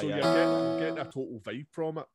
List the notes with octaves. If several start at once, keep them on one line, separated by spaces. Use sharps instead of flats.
E3 B3 C#4 E4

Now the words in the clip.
so yeah, you're getting yeah, you're getting a total vibe from it.